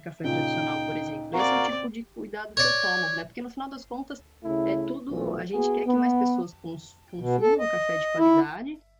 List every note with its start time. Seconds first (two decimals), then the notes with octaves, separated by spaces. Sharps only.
0.24 A#2 C#3 D#4 G5
1.33 C4 F#4 A#4 D5 F5
2.57 C#5 D5 G#6
4.44 C#3 A3 E4
5.10 B1 A#2 E3 F3 A3
5.53 B3 F#4 G#4
5.85 B3
7.20 B2
7.42 A4
7.60 D#5
8.18 E4